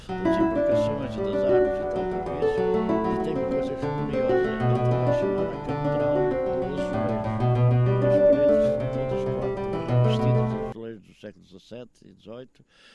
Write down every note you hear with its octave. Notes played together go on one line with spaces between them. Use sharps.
F#3
E4
E4
D4
A2
E3
A2
G3
D4
F#4
D4
E2
F#3
E2
E2
A4
F#3
A3
E4
F#3
F#3
C4
C4
C4
D3
A3
C4
F#4
A3
B2
B2
E3
D4
G3
E3
D3
D3
D4
D3
F#4
C4
F#3
F#3
D4
A2
A2
A2
B2
B2
B2
G3
D4
D4
D4
A3
C3
C3
C4
G3
C3
G3
G3
E3
B2
A3
B2
A3
C3